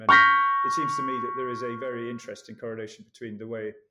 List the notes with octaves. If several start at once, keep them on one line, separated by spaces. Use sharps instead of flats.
C#6 F6 G6 A#6 B6